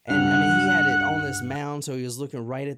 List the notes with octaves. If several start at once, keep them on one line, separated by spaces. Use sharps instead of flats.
C#2 G2 F#5 F6